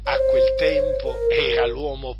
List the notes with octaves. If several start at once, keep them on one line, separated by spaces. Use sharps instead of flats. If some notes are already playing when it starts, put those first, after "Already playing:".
C#5
C5
C5
C#5
C5
A#4
A#4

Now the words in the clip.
a quel tempo era l'uomo